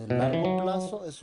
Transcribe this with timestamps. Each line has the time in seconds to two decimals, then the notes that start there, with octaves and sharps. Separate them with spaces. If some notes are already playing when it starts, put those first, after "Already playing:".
0.10 B2
0.22 C3
0.33 E3
0.45 F#3